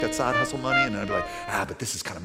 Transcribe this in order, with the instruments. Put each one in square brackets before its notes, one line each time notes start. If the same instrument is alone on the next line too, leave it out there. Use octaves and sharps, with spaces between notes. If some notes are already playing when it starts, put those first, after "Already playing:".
Already playing: [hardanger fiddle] D#4
[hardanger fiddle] D#4 [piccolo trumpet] D5
[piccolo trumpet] F5
[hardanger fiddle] F4 [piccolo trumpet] D#5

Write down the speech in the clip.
that side hustle money and then I'd be like, ah, but this is kind of